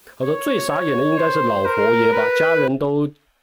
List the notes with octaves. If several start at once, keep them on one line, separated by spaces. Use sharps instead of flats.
C#5
C#5
C5
A#4
B4